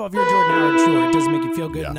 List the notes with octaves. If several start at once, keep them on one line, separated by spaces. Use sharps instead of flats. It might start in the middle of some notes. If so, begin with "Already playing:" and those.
B4
E4